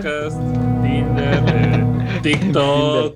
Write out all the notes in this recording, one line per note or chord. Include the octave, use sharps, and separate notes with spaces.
B1 A#2 D#3 B3